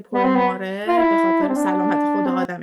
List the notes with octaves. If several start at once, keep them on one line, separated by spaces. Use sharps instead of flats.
B3
C4
B3
F4
E4
D4
C4
D4
C4